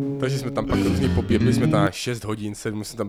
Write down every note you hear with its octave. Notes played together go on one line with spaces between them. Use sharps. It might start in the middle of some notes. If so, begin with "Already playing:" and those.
Already playing: C#3
G2
F2
F2
G#2
A#2
C#3
D#3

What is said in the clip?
Takže jsme tam pak různě poběhli, byli jsme tam na 6 hodin, 7, jsme tam